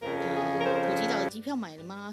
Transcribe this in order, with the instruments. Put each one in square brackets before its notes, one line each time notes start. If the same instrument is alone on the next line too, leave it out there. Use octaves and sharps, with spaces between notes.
[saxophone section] F2 C#3 F3 A#4
G#4
A#4
C5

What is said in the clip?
呃，普吉岛的机票买了吗？